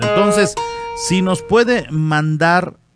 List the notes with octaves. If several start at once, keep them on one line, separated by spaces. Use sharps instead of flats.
G#3
A#4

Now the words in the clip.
Entonces, si nos puede mandar,